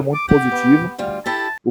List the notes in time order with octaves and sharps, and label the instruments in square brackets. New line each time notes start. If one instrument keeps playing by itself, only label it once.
[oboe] D6
[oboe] G4 [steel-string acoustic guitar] F#5
[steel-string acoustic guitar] B3
D2 G3 F4
[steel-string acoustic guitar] E4 G4 A4 [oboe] A5